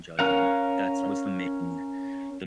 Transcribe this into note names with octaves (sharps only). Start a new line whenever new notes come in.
C#4 A#4 F5 F#5